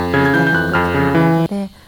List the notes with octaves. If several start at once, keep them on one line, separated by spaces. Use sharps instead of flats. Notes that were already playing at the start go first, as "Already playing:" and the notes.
Already playing: F2
C#3 G#6
G#6
E3 G6
G6
F2 F#6
F2 F6
C#3
E3